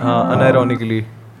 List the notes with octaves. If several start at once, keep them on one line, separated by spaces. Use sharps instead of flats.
F3 C4
A#3
A#2 C4
A#2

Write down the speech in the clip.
हाँ अनआयरोनिकली